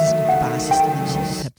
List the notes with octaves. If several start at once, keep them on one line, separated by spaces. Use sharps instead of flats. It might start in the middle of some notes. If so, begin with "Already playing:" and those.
Already playing: D#3 F#3 A3 E5
F#5
G5